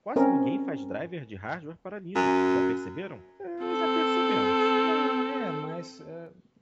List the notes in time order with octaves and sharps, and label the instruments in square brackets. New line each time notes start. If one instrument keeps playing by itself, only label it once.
[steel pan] C4 C#4 A#4
[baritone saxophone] F#2
[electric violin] C4 A4